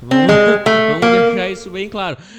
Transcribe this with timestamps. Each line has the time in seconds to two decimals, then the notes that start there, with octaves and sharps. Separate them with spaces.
0.11 C4
0.29 G#3
0.66 A3
1.02 A#3